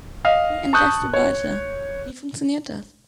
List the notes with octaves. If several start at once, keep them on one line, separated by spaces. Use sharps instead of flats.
D#5 F5
A5 C#6 D#6 F#6 G6
C#5